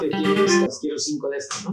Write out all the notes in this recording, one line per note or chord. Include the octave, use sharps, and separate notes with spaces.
G3
G3 G4
G#3 G4
G3 F4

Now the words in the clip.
que Quiero estas, quiero cinco de estas, ¿no?